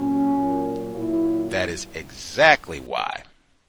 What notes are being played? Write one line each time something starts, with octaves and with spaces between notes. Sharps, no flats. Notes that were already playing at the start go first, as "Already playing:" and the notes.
Already playing: A#2 F#3 C#4
A#2 F#3
A#2 F#3 E4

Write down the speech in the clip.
That is exactly why